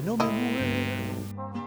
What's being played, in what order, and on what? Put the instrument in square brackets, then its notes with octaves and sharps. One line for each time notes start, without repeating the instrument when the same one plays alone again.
[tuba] A2 [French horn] C3 [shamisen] E4 D#5
[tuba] D2
B1